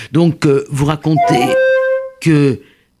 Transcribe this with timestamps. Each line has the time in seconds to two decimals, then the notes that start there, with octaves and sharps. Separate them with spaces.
1.15 F5
1.23 B4
1.31 F#5
1.38 G4
1.46 C5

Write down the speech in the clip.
Donc euh, vous racontez que